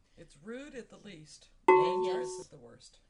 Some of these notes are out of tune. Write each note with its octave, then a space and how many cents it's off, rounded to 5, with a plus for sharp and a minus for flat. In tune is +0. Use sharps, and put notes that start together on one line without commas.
F#4 -5 A5 +30 C#6 +0